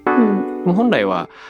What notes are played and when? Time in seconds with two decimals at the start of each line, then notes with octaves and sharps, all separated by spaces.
0.07 B3 D4 F#4 G#4 A4 B4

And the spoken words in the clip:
うん。でも本来は、